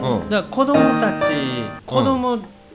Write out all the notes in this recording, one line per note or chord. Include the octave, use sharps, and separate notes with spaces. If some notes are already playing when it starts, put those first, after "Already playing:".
Already playing: D3 G#3 C4
D#3 A#3 D#5
D5